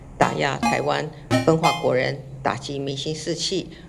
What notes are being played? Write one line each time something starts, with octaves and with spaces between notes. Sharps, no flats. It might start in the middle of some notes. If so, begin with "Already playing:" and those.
F#3
A#3 G#5
A#2 C4 D#5
F5 G#5 C6